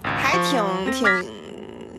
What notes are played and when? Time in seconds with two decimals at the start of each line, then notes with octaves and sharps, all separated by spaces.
0.04 G#1 C#2
0.32 F3 C#6
0.86 C4 A#6
1.04 D6 F6 G#6 A#6 B6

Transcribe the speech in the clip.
还挺挺，